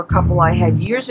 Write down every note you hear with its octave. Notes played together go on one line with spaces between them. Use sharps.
E2 A#2 E3
D3
A2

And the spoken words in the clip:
a couple I had years